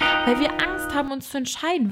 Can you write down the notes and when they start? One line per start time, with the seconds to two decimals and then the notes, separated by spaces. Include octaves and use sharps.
0.01 D#4 F4 B4 D#5 G5 A#5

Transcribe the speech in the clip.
weil wir Angst haben, uns zu entscheiden.